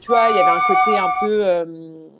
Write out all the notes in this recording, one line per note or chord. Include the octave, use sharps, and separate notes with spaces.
F#5 D6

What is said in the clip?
tu vois, il y avait un côté un peu.